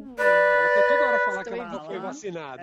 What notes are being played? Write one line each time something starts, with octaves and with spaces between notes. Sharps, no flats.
B4 D5